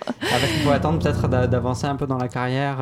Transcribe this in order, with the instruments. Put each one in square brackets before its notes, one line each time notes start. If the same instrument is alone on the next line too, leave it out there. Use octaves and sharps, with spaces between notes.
[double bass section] A#1 F2 G#2